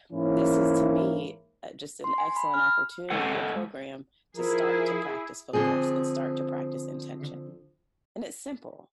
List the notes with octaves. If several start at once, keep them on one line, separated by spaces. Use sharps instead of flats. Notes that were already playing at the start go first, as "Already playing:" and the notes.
G#2 E3 A#3 C#4 E4
C6
G#5
B5
F6
G#3 A4 F#5
F3 E4 G#4 A#4
D3 F3 C4 G#4